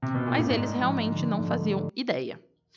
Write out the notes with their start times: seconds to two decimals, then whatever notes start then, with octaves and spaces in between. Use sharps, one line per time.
0.02 C3
0.15 B2
0.26 A#2
0.38 A2
0.49 G#2 D4
0.80 F3
1.10 D3
1.39 G#2 A3
1.69 D4